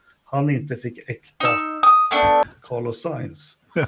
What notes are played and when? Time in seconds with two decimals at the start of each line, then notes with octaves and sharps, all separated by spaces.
1.40 D#4 E6
1.83 D#6
2.11 A3 B3 D4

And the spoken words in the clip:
han inte fick äkta Carlos Sainz.